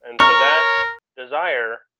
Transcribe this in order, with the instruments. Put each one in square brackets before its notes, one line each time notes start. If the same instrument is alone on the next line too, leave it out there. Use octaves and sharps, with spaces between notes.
[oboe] A#4 [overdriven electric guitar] C#5 [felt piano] A#5 F6 C#7 [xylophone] C#6